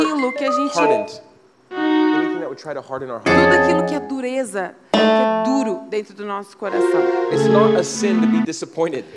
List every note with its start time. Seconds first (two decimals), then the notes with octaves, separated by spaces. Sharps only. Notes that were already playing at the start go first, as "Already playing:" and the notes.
0.05 C#6
0.19 C7
0.36 D5
0.48 D#6
0.78 A4 D#5 E5 A5 D#7
1.73 D#4 F#4
3.26 F2 E3 C#4 G#4 D#5 F#5 A5 D6
4.94 A3
6.62 F4 F#4 A#4 C5
7.25 C#3 A3 G#4 A4 G#6
7.89 A3 B3